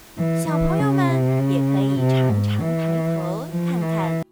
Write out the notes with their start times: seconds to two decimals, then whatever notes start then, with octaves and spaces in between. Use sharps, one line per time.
0.18 E3
0.49 E3
0.79 C#3
1.09 C3
1.39 C#3
1.99 C3
2.30 G#2
2.60 E3
3.51 F3
3.82 E3